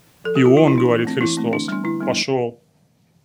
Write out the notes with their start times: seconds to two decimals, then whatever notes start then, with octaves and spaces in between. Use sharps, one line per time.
0.24 F3 A4
0.36 G4
0.40 C4
0.46 F4
0.57 F3 E4
0.67 E4
0.73 C4
0.78 D4
0.88 E3
1.05 A3 C4
1.21 E3 E4
1.37 A3 C4
1.52 D3 D4
1.68 G3 B3 D4
1.84 D3 E4
2.00 G3 B3 D4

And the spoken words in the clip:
И он, говорит Христос, пошел